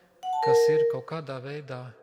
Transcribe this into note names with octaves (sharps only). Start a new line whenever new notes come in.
F#5
A5
A#4